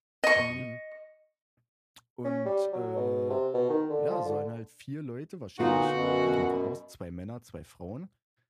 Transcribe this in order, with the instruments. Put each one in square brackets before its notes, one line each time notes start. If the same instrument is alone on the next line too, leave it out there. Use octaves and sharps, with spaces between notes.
[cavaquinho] D#5 C#6
[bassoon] C#4
G3
F#3
B2
C3
B2
D#3
D3
F3
D3
[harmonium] A#2 D#4 [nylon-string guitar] D3 B3 F4 [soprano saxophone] F#4
[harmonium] F#2 B2